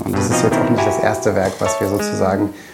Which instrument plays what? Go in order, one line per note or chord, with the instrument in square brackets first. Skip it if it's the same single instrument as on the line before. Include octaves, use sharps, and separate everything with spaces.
[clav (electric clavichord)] G2 B2 B4
B2 F3 C4 D#4 D#5 F5
B2 D#3 C4 E4 A#4
E4 F#4 G4 G#5 A#5
C#5 E5 A5
G#3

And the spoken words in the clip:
Und das ist jetzt auch nicht das erste Werk, was wir sozusagen